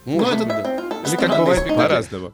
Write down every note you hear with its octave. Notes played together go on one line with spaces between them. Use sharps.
A#3
A3
E5
C4
F4
A4
B3
C4
E5
F#3
C#5
D#4